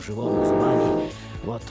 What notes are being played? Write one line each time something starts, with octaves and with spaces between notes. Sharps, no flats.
B2 E3 F3 A3 D#4 G4